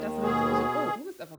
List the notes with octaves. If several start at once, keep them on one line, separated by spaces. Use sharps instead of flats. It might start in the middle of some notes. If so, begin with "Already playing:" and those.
Already playing: D#2 D#3
B2 G#4